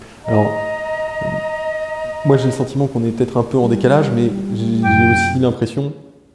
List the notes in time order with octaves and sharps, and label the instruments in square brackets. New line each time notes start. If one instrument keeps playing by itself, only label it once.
[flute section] D#5 A#5
[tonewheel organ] G3
[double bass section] F#2 C3 [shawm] G5